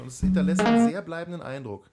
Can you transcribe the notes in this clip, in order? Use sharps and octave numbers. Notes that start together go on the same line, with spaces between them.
F#3
G#3
A#3